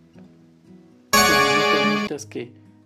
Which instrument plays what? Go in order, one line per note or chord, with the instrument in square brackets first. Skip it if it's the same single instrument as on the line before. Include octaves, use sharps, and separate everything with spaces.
[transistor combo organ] G#3 D5 [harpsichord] C#5 F#5